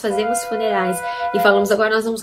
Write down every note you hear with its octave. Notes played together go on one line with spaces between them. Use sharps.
B4 F5